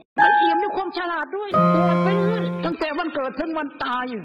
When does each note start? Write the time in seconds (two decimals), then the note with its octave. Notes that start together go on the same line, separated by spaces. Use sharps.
0.18 G#5 A5 G6
1.54 F3 D#5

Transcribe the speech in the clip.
ไม่อิ่มด้วยความฉลาดด้วยปวดไปเรื่อยตั้งแต่วันเกิดถึงวันตาย